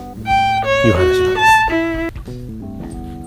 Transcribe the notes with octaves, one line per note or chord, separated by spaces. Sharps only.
G5
C#5
F#4
A5
E4